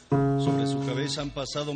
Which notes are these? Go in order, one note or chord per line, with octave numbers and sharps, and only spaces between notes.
C#3
C#3